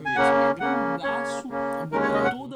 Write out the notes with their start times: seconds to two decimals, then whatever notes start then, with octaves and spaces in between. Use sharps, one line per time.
0.06 G#5
0.16 C#3 A#3 C#4 F#5
0.60 C#3 A#3 C#4 F#5
1.04 C#3 A#3 C#4 C#5
1.48 C#3 A#3 C#4
1.92 D#2 D#3 G#3 C#4 A#4
2.02 C#5
2.14 D#5
2.24 F#5